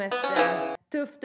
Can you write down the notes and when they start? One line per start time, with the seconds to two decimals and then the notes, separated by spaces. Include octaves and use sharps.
0.11 B3
0.24 C#4
0.36 C#3 E3 B3 E4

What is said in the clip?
ett eh, tufft